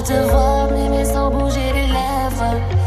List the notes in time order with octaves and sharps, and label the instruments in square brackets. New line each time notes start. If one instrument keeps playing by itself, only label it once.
[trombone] A3 [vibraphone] C#5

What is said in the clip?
te vois m'aimer sans bouger les lèvres.